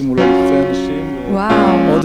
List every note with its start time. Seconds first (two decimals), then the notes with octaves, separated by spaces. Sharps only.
0.18 F#3 C#4 F4
1.50 A#2 G#3 C#4 F4